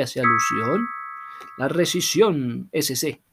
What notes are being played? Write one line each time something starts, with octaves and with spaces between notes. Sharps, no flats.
C#6 D#6 E6 G#6 B6 C#7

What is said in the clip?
hace alusión? La rescisión SC,